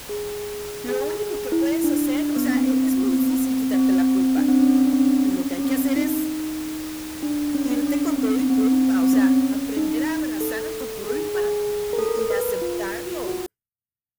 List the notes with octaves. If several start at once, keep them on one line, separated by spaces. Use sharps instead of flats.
G#4
G#4
E4
D4
B3
C4
C4
B3
C4
C4
D4
C4
C#4
C#4
D4
C4
C#4
C#4
C4
D#4
D4
C#4
D4
C#4
C4
B3
C4
C4
C#4
D#4
A4
G#4
G#4
A#4
A4
A#4
A#4
B4
F4
F4
F#4